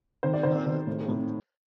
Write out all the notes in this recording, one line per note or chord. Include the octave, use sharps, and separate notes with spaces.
D#3 C5
D5
D#3 C5
D#3
A2
A2